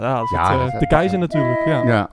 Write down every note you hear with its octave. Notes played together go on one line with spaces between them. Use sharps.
B5
F5
E4 D#5 E5